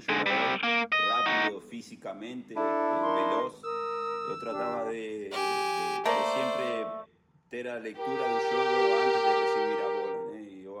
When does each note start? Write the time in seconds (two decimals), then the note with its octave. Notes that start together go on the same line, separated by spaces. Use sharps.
0.09 D3 G#3
0.26 G3 C4
0.63 A#3
0.92 D#5
1.26 D#4 F#4
2.56 D4 E4 A4
3.03 D#4 A#4 C6
3.64 A#4 D#6 E6
4.50 D4 G4
5.32 G4 G#5
6.06 A3 A#3 C5 D5
7.99 G4 A#4